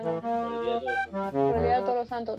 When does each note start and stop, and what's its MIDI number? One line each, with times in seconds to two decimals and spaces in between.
0.01 0.19 52
0.23 0.78 58
0.87 1.04 79
1.13 1.29 55
1.32 1.51 49
1.52 1.73 40
1.74 1.92 55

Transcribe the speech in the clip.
No. Por el día de todos. Por el Día de Todos los Santos.